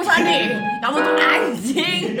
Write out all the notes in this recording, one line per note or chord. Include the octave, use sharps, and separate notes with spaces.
G#5
G2 D#4 B4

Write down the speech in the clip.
Sandi. Kamu tuh anjing,